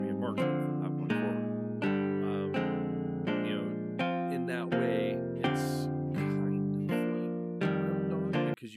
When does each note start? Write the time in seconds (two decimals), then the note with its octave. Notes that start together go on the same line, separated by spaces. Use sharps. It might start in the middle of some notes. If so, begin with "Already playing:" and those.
Already playing: G#2 G3 C4 D#4
0.38 D3 F3 C4
1.10 A#2 G#3 D#4
1.82 G2 D3 G3 D4
2.54 F2 D3 G#3 C4
3.27 A#2 F3 G#3 D4
3.99 F3 C4 F4
4.72 F2 C3 F3 A#3
5.44 F2 D3 F3 C4 G4
6.16 G2 D3 G3
6.89 F3 A#3 D4
7.61 F2 D#3 G3
8.33 D3 F3 A#3 D4 F4